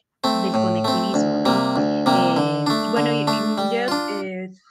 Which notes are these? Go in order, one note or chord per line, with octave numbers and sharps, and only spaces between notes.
A3 C4
A2
A3 C4
D2
C3 G3 A#3
D2
C3 G3 A#3
D3
A3 D4
D3
A3 D4
G3
D4 F4